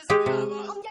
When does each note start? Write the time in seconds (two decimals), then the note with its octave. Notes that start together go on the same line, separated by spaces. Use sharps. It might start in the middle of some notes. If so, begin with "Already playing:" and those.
0.10 G#3 G4
0.26 C3